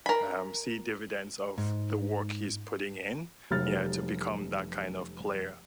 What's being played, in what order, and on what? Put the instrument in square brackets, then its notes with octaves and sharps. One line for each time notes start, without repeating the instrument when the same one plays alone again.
[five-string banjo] A#4 B5
[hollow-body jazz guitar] G#2
[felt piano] F1 F#3 G3 F6 A6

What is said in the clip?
um, see dividends of the work he's putting in, yeah, to become that kind of player.